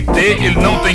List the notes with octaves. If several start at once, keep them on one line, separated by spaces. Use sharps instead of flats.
E3 F3 G#3 A#3 B3 D4
G#1 D5
B1
F2 B2 F3 F#3 A3
E4 F4 A#4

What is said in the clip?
ter, ele não tem